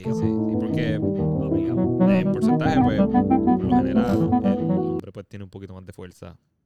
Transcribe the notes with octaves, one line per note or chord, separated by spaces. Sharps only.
C3 A3
E3
A2 D#3
D#4
G2 B3
F#2 D#3
F#2 D#3
G2 G3
D#2
F#2 C4
G2 E4
B2
F#3
B2
F#3 D#4
G3
F#3
D#3
G3
F#4
A3
D#3 B3
C2 C4
C4
C2 B3
G3 A3
G2 B3
C4 E4
F#3 B3
C2
B3
C4
A3 B3
G3
A2
E3
A2 B3
G3 B3
E3
F#3
F#4